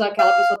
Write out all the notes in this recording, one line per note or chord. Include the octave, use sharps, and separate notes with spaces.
F5